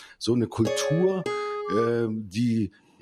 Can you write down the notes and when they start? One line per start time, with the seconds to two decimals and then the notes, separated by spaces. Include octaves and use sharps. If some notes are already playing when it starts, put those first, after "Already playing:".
0.65 G#4 C#5 D5
1.26 G#4 D#6
1.65 D6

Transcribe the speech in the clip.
so eine Kultur, äh, die